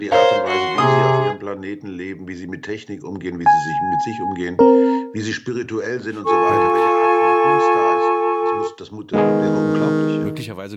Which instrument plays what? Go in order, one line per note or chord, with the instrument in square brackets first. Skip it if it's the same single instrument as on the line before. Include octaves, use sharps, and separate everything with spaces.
[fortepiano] A#4 C#5 F5 [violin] C5
[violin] F#4 C6
[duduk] C3 [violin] G#4 [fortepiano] D#6
[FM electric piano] G#5
C4 A#4
[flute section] F4 A4 G#5 C#6
[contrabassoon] D#3 [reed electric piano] G#3 B3 G#4